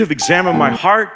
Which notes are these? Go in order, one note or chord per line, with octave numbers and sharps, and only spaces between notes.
G5
G#5
F#5
A#2 G3 A#3 G5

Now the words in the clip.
have examined my heart.